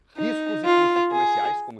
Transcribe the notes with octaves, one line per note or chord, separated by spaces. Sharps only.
D#4
F4
G#4